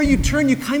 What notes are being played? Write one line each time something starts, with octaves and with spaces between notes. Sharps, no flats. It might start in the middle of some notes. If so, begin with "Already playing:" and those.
F#3
C#3
B2
C3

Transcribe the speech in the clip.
you turn, you kind